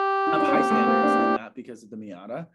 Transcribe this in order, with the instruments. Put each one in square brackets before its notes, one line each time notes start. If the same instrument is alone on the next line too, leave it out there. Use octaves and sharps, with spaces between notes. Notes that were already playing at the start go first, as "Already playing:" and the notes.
Already playing: [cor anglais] G4
[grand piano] E4
D#4
D4
C#4
A#3 C4
A3 B3
A#3 C4
C4 D4
D4 E4